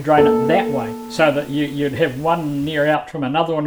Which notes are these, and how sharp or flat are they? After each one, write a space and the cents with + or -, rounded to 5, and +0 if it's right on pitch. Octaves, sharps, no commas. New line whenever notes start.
A#3 +25 A4 +0